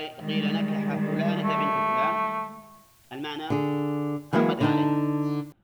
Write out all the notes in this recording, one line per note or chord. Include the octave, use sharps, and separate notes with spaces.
D#3 G3 G#3
A3
D3 G#4
E3 F#3 G#3 A#3 E4
D3 D#4 A5